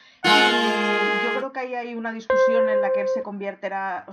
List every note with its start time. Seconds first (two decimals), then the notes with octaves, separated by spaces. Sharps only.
0.24 G#3 A#3 F4 F#5
0.63 G#4
2.30 C5